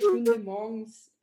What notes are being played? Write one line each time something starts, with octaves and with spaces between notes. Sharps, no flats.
G#4
F#4
A#4